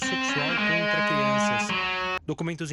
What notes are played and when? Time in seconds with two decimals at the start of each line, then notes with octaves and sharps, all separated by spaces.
0.02 C4
0.29 C#4
0.38 C4
0.49 A#3
0.58 G#3
1.70 F#3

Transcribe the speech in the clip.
sexual contra crianças. Documentos